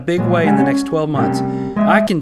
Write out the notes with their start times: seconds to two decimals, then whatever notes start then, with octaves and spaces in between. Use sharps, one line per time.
0.17 A#2 F#3 G#3 B3
0.44 G3 G#3 F#5 G#5
0.60 C#4
1.15 C3 G3 A3 C#4 A#4 G5
1.76 G#3 D#5 E5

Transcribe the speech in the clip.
big way in the next 12 months. I can